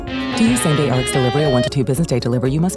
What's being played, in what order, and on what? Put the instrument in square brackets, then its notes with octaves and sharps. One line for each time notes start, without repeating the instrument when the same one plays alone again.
[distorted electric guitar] C3
B3
B2
G#4
G4
D#5